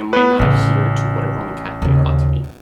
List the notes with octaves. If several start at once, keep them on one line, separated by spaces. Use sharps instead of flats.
B3 B4
A1 A2 C#3
D#2 C#3